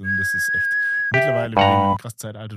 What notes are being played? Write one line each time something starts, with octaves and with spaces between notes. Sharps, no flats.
G#6
G4 E5
G2 F#5 A#5 B5